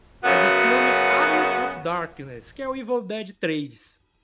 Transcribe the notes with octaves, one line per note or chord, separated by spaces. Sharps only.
F#2 C#3 B3 F#4